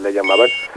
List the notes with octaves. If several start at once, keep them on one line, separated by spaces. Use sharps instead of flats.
C#7 F7 G7